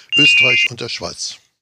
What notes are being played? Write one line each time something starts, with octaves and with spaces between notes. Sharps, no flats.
F7
D#7
D7
C7